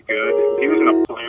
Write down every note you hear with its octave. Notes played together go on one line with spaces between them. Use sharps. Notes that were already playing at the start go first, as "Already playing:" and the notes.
C#5
G#4
A#4
G#4
G#4
F#4
E4
F#4
E5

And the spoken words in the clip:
good, he was in a play